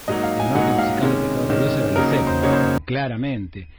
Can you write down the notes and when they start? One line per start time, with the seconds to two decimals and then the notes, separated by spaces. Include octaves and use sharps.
0.08 G#2 F#3 A#3 D#4 D#5
0.23 F5
0.40 G#5
0.55 G#2 F#3 A#3 D#4 F#5
0.70 F#5
0.78 F5
1.02 C3 D#3 G#3 C#4
1.49 C3 D#3 G#3 C#4
1.96 C#3 F#3 A#3 D#4 A#4
2.12 A#4
2.27 C5
2.42 C#3 F#3 A#3 D#4 C#5
2.53 C5
2.62 C#5